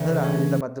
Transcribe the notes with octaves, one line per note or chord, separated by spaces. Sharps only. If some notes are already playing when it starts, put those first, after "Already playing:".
Already playing: D2 E3
C#3
B1 C#4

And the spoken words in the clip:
heula haji tamattu